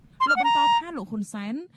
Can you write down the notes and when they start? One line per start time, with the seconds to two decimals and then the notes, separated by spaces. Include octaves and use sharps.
0.20 C6
0.28 F6
0.36 F#5
0.44 A#5